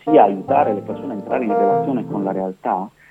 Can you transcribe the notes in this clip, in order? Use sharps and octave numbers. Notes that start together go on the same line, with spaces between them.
D3 A3 A#3 C4 G4
A2 F3 A3 C4
G3 A#3 D4 A4 D5
G3 A#3 D4 F4 C5 E5
A#3
C3 E3 A3 C4
D3 F3 A3 D4 G4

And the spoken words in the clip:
sia aiutare le persone a entrare in relazione con la realtà,